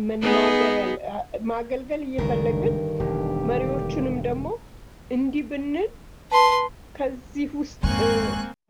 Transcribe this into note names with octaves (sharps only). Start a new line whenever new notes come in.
B3 D#4 G#4
F#1 C#2 G2 D3 D#3 A#4
E1 G4
B4 A5 C6
G#1 F2 G#3 A#3 C4 G#5 C#6 F#6